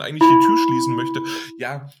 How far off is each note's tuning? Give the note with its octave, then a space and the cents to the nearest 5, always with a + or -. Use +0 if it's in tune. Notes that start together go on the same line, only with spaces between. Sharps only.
E4 +0 B5 -5